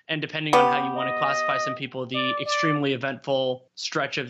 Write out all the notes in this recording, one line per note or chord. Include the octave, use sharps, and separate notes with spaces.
B3 G4
D#5
D5
D5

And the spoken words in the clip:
And depending on how you want to classify some people, the extremely eventful stretch of